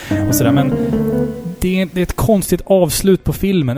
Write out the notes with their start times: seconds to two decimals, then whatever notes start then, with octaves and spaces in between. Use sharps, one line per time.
0.11 G2 D#4
0.31 C2 D4
0.45 C#4
0.52 C2
0.58 C4
0.72 D2 A#3
0.92 D2 A3
1.12 B3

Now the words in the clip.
Och sådär. Men det är, det är ett konstigt avslut på filmen.